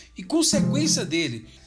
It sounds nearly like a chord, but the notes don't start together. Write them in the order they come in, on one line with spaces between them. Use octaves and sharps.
G#3 F3 C3